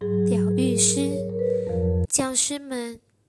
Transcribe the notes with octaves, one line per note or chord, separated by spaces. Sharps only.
G#2 F#3 G#4
G#4
A#4
A#4
C#5
A#4
B4
F2 F3 A#4